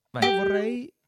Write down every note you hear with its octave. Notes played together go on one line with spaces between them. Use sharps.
G4